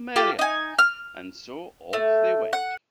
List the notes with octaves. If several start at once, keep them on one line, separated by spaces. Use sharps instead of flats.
F4 G4 A4
D#4 G#5
F6
A3
F#5